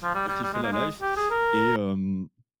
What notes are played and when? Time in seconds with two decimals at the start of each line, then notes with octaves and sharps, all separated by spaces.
0.03 F3
0.15 G3
0.28 G3
0.43 G3
0.53 G#3
0.63 A#3
0.73 G#3
1.02 G4
1.17 G#4
1.31 A#4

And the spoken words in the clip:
à kiffer la life. Et euh,